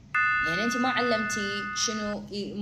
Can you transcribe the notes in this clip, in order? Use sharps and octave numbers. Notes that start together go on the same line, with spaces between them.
D#6 F#6 A6 C7 E7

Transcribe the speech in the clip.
لأن انت ما علمتي شنو